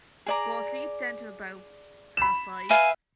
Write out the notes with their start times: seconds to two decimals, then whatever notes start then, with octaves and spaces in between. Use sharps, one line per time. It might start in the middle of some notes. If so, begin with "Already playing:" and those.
0.26 G#4 D5 A#5
2.17 B5 E7
2.70 B4 E5 F5 G#5